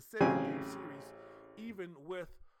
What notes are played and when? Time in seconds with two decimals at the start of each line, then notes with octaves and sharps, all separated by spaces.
0.21 A1 C#3 F#3 C4 G#5